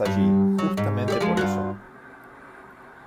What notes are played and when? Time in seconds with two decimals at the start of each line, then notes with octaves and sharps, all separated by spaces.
0.05 G2
0.58 F#3
0.77 G#2
1.08 G4 G#4 D5
1.20 F3 G#3
1.37 G2 F4 F#4